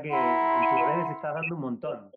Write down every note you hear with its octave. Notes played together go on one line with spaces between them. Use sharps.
E4 F#5 A#5 C6